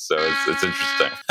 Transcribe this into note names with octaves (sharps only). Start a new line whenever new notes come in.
C#4
C#4
C#4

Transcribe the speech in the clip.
So it's it's interesting.